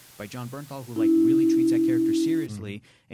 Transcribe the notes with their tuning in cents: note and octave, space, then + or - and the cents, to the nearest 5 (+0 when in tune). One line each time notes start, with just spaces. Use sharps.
C#4 +35 E4 -15